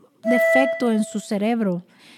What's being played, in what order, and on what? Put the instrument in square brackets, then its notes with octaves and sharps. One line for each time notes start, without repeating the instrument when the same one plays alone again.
[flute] E5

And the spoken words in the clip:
defecto en su cerebro.